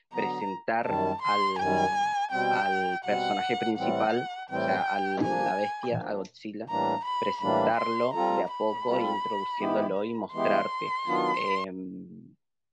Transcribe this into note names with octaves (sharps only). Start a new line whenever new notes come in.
D3 F#3 B3 A#5
F#2 D#3 G3 A5
C6
F#2 D#3 G3 G#5
B2 G3 C4 G5
B2 G3 C4 F#5
A2 E3 G3 C4 F#5
A2 E3 G3 C4 G5
F3 A#3 D4 G#5
F3 A#3 D4
A2 E3 G3 A#3 D4 A#5
B5
A2 E3 G3 A#3 D4 B5
C6
G3 C4 F4 A4 A#5
B5
G3 C4 F4 A4
E3 G#3 B3 E4 G4
E3 G#3 B3 E4 G4 C6
D#3 F#3 B3 D4 F4